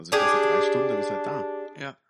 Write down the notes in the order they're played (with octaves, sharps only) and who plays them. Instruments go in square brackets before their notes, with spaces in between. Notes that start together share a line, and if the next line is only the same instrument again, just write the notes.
[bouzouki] D4 G4 G#4